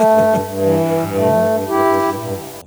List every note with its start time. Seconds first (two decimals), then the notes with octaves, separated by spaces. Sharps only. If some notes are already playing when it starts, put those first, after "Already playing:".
Already playing: A3
0.10 G2
0.27 G2
0.45 G2
0.63 E3
0.80 G2
0.97 G2
1.15 A3
1.33 G2
1.50 G2
1.68 G2 E4 G4
1.85 G2
2.02 G2
2.20 G2